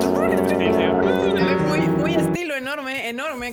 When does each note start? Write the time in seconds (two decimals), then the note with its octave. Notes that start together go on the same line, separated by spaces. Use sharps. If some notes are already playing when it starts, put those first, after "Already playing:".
Already playing: F#2 A3 B3
0.28 G3
0.65 A3
1.02 G3
1.22 G3
1.41 F#3
1.59 D#3
1.77 F#2 E3
2.16 E3